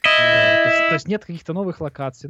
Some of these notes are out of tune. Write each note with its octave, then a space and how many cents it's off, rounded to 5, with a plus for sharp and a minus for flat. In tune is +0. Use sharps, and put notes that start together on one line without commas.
E4 +0 D#5 +0